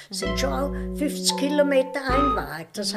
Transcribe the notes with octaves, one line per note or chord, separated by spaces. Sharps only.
A1 F#3 B4 E5 C6
B4 C5 A5
G#1 C4 G4 A4 D#6